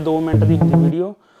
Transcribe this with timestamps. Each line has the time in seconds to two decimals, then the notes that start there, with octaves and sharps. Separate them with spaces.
0.33 A2
0.37 G#2
0.49 E3
0.61 E3
0.73 E3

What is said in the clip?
2 ਮਿੰਟ ਦੀ ਹੁੰਦੀ ਵੀਡੀਓ